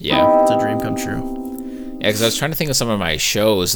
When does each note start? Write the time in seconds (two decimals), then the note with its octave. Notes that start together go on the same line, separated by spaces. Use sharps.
0.10 B3 C4 D#4 E4 G4 E5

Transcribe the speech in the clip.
yeah. It's a dream come true. Yeah, because I was trying to think of some of my shows.